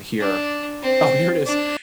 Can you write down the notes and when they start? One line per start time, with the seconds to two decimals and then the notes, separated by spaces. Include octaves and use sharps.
0.19 D4
0.82 C4
1.46 D4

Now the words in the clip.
here. Oh, here it is.